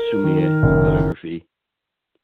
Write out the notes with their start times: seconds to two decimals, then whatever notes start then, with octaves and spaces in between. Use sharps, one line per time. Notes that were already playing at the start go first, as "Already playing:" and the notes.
Already playing: A#4
0.24 D#3
0.63 F#1